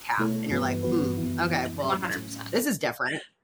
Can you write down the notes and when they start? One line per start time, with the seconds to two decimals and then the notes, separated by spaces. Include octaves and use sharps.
0.18 B2 A3 E4 A4 C#5
0.50 G2 E3 B3 F#4 B4
0.83 G2 E3 B3 F#4 B4
1.17 F#2 E3 B3 E4
1.49 F#2 E3 B3 E4
1.83 A2 F#3 C#4
2.15 A2 F#3 C#4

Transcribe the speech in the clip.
calf. And you're like, mm, okay, well, 100%. this is different.